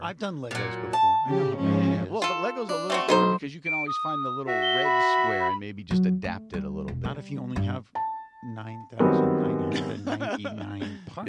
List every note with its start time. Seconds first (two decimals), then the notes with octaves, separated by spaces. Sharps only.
0.51 A#2 F#3
0.93 A5
1.27 C#3 G4
1.57 G#2 F3 C#4
2.22 F4 A4
2.69 D4
2.90 A3 C4 F#4
3.09 B1 D3 D#4 C5
3.65 D7
3.87 D#6
4.47 F#4 E5
4.63 G7
4.84 B5
5.40 B5
5.91 F#3
6.24 A3
6.54 G3
6.88 E1
7.04 G3
7.56 G2
7.95 A5
9.00 F#2 D#3 G3 B3 C4 F#4